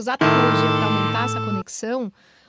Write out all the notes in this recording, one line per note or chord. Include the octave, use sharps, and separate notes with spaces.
A2 D#3 E4 A4 C6 D6